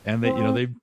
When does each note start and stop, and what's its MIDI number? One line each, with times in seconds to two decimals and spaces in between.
0.24 0.54 60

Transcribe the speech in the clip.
And they, you know, they